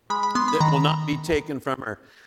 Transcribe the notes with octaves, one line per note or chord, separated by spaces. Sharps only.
G#3 B5
B5
B3 C6
B5
D#3 A#5